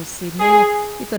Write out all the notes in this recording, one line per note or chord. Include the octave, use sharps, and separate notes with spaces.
G#4